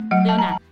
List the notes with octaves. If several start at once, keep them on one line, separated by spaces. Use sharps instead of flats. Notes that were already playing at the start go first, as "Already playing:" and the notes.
Already playing: A3
F#3 F#5
A5
A#5